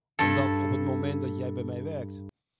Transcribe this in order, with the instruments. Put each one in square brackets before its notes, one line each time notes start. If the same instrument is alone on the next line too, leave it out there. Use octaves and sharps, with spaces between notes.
[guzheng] G2 A4